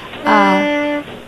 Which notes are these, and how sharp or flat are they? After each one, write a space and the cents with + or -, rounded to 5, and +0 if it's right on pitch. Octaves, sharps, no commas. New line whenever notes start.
D4 -5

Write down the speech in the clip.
Uh,